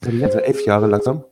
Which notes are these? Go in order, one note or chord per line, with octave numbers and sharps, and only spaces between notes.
C5
G#4
G#4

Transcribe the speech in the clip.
Also elf Jahre langsam.